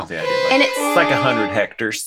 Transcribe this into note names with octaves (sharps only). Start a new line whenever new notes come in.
B4 C5
D4 G#4